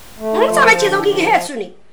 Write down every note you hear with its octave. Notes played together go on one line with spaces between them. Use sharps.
A3
E4
F3 F4
A#4
D3 C5
A4
F3 G4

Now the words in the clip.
我咋会接受给个害处呢？